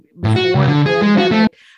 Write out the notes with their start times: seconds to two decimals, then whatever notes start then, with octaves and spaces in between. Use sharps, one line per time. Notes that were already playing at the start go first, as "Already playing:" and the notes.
0.24 A2
0.36 F#4
0.55 C#2
0.68 D3
0.86 G#4
1.02 G#3
1.18 F#4
1.31 A3